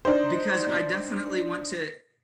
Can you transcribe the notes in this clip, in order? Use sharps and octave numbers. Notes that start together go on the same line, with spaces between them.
D4 D#4 C5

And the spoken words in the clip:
because I definitely want to